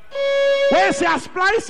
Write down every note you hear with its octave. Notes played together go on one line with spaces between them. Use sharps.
C#5